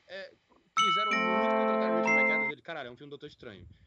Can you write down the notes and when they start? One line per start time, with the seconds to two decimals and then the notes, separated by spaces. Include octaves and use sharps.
0.77 E6 C#7 F#7
1.11 A3 C4 A#6 D7
2.06 A#5 C7